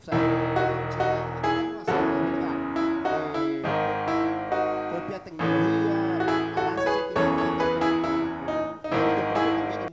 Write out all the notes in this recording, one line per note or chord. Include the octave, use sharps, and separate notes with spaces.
E1 E2 D#3 E4
D#4 F#4
D#4 F#4
E4 G#4
F#1 E2 C#3 E3 F#4 A4
E4
D#4 F#4
E4
G#1 G#2 D#3 D#4
E4
D#4 F#4
A1 A2 E3
F#4
E4 G#4
F#4 A4
C#5
G#4 B4
F#1 E2 C#3 E3 A4 C#5
A4 C#5
G#4 B4
E4 G#4
E4
D#4
D#4
G#1 G#2 D#3 E4
E4 G#4